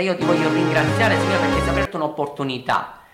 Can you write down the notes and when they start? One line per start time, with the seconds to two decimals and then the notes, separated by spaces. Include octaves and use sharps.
0.21 C3 D#3 A#3 D#4 G#4
0.28 A#4
0.36 G#4
0.82 A#4
0.87 G#2 G3 C#4 G#4
1.13 A#4
1.20 C5
1.52 C#2 C#3 G3 C#5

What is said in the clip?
Io ti voglio ringraziare Signore perché si è aperta un'opportunità.